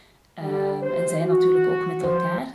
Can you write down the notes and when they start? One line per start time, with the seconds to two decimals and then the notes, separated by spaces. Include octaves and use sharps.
0.42 G2 D3 G3
0.83 D2 C3 C5
1.23 F#4
2.04 F3 C5